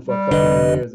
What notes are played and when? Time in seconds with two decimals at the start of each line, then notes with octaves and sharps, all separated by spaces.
0.07 G3
0.31 F1 B1 D3 B4 D#5